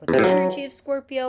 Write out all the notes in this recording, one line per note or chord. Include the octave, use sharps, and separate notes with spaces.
E2
C3
A2
F#3